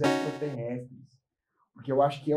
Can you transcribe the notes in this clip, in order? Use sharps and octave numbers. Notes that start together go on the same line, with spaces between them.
C#4 D#4 F#4